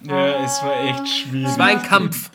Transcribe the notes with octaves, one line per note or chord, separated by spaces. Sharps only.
F#3
C#4
C#4
C#4
B3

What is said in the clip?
ja, es war echt schwierig. Es war ein Kampf.